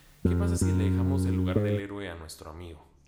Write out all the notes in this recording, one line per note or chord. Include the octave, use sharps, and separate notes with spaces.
F2
F#2
G#2